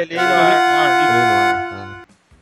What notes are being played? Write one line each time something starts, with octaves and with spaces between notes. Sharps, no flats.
F4 F#5